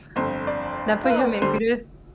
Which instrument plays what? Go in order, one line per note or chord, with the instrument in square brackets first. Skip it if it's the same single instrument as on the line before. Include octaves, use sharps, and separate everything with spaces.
[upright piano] G1 F2 D3 C5
D5
B4
D3 G3 C5